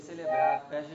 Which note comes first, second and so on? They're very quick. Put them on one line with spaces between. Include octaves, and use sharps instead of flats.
D#5 G#5 G5